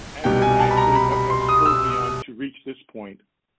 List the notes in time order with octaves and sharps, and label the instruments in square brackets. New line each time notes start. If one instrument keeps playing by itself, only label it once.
[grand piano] C2 B2 G3 G5
G#5
A5
B5
A#5
B5
B5
C6
D#6
E6
D#6